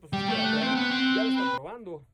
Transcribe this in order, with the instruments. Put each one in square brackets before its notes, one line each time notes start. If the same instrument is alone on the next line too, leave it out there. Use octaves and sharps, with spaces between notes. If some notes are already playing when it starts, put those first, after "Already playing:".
[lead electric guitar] G3 [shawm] G5
[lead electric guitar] A3 [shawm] G5
[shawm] F#5
[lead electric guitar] C4 [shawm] G5
[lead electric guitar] B3 [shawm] F#5
[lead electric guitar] C4
[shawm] B4